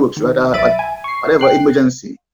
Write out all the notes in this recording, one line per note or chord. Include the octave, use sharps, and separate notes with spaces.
D#3
B1 E5 B5 A6 D7 D#7
G#5
C#6 C7
G5 F#6 C7